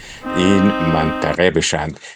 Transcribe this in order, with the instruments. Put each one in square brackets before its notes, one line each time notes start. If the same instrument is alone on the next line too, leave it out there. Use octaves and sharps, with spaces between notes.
[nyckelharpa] C4 D#4